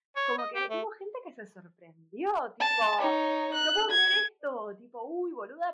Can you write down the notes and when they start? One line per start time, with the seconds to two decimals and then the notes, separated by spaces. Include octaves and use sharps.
0.16 C#5
0.38 D#5
0.55 G4
0.70 A3
2.60 A5
3.01 D#4 C#5
3.54 F#6
3.91 G#6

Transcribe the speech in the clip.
como que hubo gente que se sorprendió, tipo, no puedo creer esto, tipo, uy, boluda,